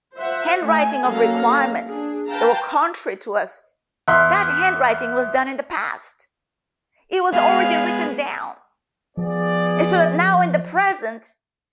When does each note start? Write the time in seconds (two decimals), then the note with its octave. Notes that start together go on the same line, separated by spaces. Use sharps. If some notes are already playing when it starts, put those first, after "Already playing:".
0.17 F4 C5 E5 F#5
0.62 A3 G#5
1.03 F#3 A#3 C#4 A4 F5 A#5
1.86 D4 G#4
2.27 B4 F5 G5 A5 A#5
4.08 E2 E5 C6
7.32 G#3 B3 F5
9.17 F3 B3 G#4 D5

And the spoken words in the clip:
handwriting of requirements that were contrary to us, that handwriting was done in the past. It was already written down. And so that now in the present,